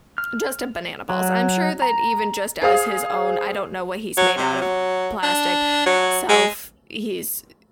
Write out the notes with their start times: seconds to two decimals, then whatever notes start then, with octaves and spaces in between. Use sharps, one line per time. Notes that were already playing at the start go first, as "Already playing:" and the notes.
0.18 F6
1.10 F#3
1.82 A#5
2.62 G#4 C5 F5 D#6
4.17 F#3
4.37 C3
4.61 F#3
5.23 D4
5.86 F#3
6.29 G#3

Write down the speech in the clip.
Just a banana balls. I'm sure that even just as his own, I don't know what he's made out of plastic self, he's